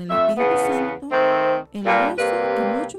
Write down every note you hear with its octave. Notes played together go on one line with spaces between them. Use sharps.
F2 A3 E5
E2 C#3 B3
D#3 A3 C4
G2 A#2
C3 G3 A#3 C4 B4